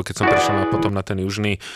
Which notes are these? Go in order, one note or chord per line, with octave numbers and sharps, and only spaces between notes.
E4 F#4 G#4 B4 D5